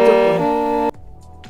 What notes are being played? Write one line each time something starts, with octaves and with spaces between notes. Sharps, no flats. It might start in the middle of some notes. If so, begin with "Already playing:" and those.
Already playing: G3 A#3
A#3 D4